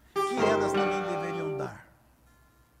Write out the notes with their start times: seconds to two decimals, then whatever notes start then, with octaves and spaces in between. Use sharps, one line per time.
0.16 G4
0.37 G1 D#3 C5
0.74 G2 G3 F#5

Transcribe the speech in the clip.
Que elas também deveriam dar.